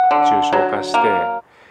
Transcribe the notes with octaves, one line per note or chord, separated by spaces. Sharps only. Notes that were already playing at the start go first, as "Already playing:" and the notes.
Already playing: F#5
D3
F#3
A#3